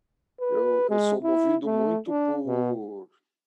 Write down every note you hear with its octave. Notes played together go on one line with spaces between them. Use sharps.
B4
G#3
E4
A3
D4
B2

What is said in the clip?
eu, eu sou movido muito por